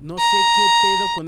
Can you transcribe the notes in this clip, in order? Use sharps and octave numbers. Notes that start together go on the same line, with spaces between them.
A#5